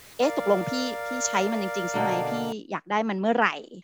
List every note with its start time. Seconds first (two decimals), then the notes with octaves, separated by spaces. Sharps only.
0.22 A#4 D5 F5
1.94 B2 D3 A#3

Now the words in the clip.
เอ๊ะตกลงพี่พี่ใช้มันจริง ๆ ใช่ไหมพี่อยากได้มันเมื่อไหร่